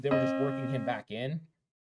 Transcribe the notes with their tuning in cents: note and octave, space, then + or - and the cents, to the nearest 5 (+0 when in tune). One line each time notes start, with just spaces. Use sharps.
C4 +45 D#5 +5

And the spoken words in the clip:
They were just working him back in.